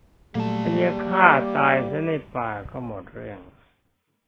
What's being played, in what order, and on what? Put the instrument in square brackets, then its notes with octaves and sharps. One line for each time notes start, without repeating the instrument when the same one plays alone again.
[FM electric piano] A#2 F#3 A3 [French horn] G3 [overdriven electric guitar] A#3 A5
[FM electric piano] D6